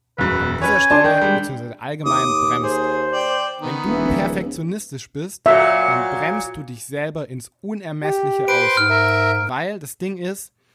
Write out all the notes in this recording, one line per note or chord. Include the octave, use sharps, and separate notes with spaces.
E1 F#2 B4
C#4 B4 C#5 G#5
D4 A5 C6 D6
D#3 G5
G3 G#3
D#2 D6 D#6
G#4 C5
D5 G5
D#3 B3
E1 E3
D1
A#2 F#3 E5
G4
B4 C5 C6 D7
G#2 F6
A#4 E5